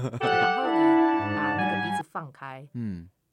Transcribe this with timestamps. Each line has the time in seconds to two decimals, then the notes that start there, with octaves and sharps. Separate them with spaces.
0.20 G4 A4 F#5
0.64 D4 E4 F#5 A5
1.18 G#2
1.57 G3 G#5